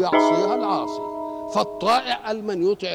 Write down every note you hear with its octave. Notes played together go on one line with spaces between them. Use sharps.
D#4 G#4 D#5 E5 A#5 B5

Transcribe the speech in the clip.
يعصيها العاصي. فالطائع قال من يطع